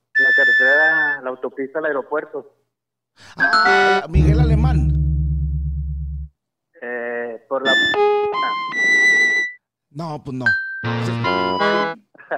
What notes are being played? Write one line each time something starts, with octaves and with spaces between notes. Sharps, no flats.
A6
F5 G6 G#6
E6 F#6
G3 F#5 F6 B6
C#2 D3 D#3
A6
G#4
C6
B6
G6
F2 A#2
F#2 F4 B5
E3 G#3